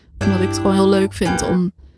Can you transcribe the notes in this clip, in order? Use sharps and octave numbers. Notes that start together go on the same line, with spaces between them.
G2 D4 E4 G4
E3 A#3 G4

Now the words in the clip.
Omdat ik het gewoon heel leuk vind om,